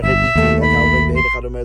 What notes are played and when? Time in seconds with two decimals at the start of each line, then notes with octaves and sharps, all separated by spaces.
0.04 G1 E5
0.35 D#2 A3
0.62 B5
1.16 C6